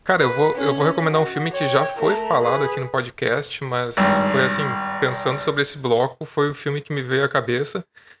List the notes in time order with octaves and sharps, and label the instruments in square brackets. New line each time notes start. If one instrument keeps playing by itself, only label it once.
[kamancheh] B4
C#4
F#4
C#5 G5
A3 A#4
G#4 B4
[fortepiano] G#1 G2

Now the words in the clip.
Cara, eu vou, eu vou recomendar um filme que já foi falado aqui no podcast, mas foi assim, pensando sobre esse bloco, foi o filme que me veio à cabeça.